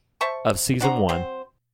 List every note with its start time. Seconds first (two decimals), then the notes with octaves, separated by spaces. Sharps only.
0.21 C5 E5 A5 C#6
0.81 D4 F#4 C5 A#5
1.09 F#3 C4 C5